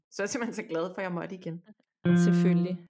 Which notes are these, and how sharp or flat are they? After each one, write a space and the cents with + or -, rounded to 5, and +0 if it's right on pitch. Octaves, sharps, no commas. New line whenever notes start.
F3 -5